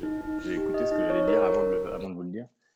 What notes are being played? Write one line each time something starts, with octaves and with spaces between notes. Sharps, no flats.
D#4
D#4
D#4
G4
D#5
D#4
C#5
A#4